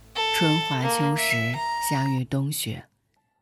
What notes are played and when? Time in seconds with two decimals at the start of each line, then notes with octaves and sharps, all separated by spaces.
0.16 A4
0.83 A#3
1.17 E5
1.55 A#5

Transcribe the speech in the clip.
春华秋实，夏月冬雪。